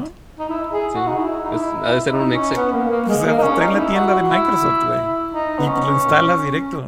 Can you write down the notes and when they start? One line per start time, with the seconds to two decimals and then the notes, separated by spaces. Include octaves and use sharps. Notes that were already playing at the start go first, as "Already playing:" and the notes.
0.39 D#4
0.49 E4
0.72 G#4
0.95 F#4
1.07 D#4
1.17 E4
1.44 D#4
1.53 E4
1.87 E4
2.10 D#4
2.34 C#4
2.56 B3
2.73 A#3
2.91 A#3
3.08 G#3
3.25 A#3
3.38 D#4
3.43 C#4
3.60 D#4
3.77 E4
3.95 F#4
4.29 E4
5.33 D#4
5.58 B3
5.67 C#4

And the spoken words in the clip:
No. Sí, es, ha de ser un exe. O sea, está en la tienda de Microsoft, güey. Y pues lo instalas directo.